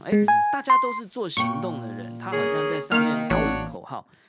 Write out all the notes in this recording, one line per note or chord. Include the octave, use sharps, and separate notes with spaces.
G#3
G#5
C6
A#2 G5 C#6
A#3 C#4 G#4
D#3 A#3 F6
A1 D4 F#4 C#5